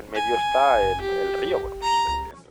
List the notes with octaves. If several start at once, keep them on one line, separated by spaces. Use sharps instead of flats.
G#5
G4
A#5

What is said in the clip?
en medio está el, el río. Bueno, pues en